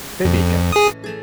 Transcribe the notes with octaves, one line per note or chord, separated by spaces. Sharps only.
F2
G#4 D#6